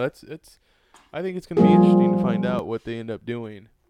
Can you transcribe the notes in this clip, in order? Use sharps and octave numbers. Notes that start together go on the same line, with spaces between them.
F3 G3 A#3 F4 G#4